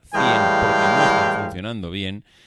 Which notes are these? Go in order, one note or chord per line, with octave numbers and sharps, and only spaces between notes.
A2 E3 G3 G#3 F5 G5